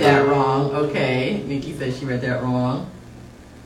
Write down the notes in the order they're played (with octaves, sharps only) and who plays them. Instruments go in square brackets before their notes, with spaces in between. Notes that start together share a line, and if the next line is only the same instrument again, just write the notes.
[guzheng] C#3 E4 F5 A5 C6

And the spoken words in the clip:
that wrong. Okay, Nikki said she read that wrong.